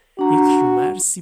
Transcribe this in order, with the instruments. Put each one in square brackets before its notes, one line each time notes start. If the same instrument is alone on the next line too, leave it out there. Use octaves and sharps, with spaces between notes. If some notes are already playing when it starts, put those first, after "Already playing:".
[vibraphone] D4 A#5 [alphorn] F#4